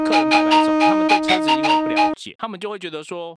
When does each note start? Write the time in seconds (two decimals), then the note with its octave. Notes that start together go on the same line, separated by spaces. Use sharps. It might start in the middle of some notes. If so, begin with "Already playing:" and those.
Already playing: D#4
0.12 G#5
0.32 G#5
0.51 A#5
0.81 G#5
1.09 D#4 G#5
1.29 F#5
1.48 A#5
1.63 G#5
1.68 A#5
1.97 G#5